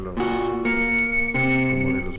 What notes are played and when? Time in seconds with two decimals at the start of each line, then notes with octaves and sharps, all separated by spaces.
0.17 A#2 F#4
0.65 A#3 C#7
1.34 C3